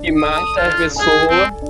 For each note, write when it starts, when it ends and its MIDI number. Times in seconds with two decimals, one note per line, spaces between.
0.17 0.53 87
0.58 0.86 65
1.01 1.24 68
1.30 1.46 60